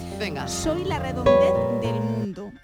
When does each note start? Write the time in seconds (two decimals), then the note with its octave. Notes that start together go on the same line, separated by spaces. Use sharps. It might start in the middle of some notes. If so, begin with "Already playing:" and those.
Already playing: F2
0.12 G3
0.40 F2
0.68 D3
0.98 F2
1.26 G3 B4 C#5
1.55 A#2
1.84 A#2